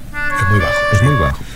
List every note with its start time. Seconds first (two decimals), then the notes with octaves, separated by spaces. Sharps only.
0.14 D4
0.30 C#5
0.60 D5
1.05 C#5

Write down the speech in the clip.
Es muy bajo. Es muy bajo.